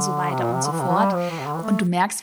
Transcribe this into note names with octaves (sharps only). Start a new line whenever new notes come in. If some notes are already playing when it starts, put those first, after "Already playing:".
Already playing: D3
C3
A#2
C3
D3
E3
C3
E3
G3
F3
E3
C3
D3
E3
A3